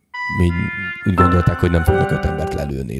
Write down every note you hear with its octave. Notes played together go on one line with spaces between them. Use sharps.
B5
F4
C4 F#5 C6 E6 A6
G3 G4 C5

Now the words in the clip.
mi úgy gondolták, hogy nem fognak öt embert lelőni.